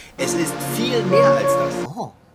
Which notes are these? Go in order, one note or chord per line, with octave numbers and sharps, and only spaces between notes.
C#3 F3 A#3 D4 F4
C#5
C#5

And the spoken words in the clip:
Es ist viel mehr als das. Oh,